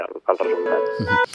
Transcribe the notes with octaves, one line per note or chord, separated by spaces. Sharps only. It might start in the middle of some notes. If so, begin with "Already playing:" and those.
A4 B4
A4 B4 C#5
B4 A#5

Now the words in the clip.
el, el resultat.